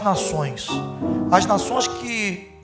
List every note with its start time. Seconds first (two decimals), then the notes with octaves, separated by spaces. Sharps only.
0.13 G3 A3 F#4 B4 C#5
0.67 C#2 C#3 F#4 A#5 D6 E7
1.01 G1 G#2 B2 D#3 E3 B3
1.52 C#4 F4 F#4 A4
1.74 F4 A#4 F#5 A#5 C#6 D#6